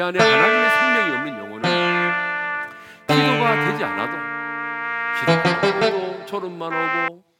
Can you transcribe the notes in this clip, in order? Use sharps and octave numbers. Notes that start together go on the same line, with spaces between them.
A3 D4
F3 D4
D3 C4
A#3
A#3
E3
F3
G3
A3
C4